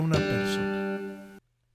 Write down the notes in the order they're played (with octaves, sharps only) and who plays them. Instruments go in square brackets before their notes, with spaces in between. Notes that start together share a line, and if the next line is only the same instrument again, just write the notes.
[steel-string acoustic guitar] G3 D4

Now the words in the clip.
una persona.